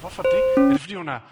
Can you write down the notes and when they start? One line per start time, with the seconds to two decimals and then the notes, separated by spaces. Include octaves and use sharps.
0.25 C5
0.57 C#4